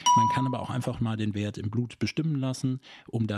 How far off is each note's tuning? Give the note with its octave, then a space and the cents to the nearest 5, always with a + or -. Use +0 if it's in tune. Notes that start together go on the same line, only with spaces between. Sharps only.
B5 -10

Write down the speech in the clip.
Man kann aber auch einfach mal den Wert im Blut bestimmen bestimmen lassen, um da